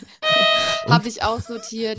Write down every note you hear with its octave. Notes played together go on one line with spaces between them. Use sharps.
D#5 E5